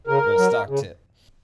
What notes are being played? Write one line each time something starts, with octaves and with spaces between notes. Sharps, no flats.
C#3 A#4
F#3
C#3